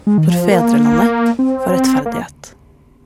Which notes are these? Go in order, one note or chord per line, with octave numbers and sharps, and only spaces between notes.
G#3
D#3
F3
A#3
C4
A#3